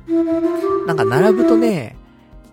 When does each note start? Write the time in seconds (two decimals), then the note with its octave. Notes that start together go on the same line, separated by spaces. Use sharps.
0.08 E4
0.26 E4
0.43 F4
0.61 G4
0.96 G4
1.14 F#4
1.37 E4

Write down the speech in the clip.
なんか並ぶとね、